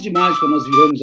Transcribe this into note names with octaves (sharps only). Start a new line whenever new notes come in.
E6
D6
D6